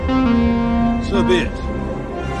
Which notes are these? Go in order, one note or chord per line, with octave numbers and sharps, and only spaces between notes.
C4
A#3
A#3
A#3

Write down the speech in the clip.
So be it.